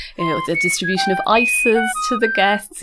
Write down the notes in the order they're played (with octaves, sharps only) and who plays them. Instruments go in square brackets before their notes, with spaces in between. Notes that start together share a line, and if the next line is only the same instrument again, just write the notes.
[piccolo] C6
C#7
G#6
G5
D#7
F#5
D#6
G6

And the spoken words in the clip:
you know, the distribution of ices to the guests?